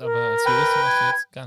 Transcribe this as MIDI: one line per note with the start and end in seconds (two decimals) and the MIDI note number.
0.03 0.85 70
0.46 1.10 71
0.46 1.10 79
0.86 1.20 92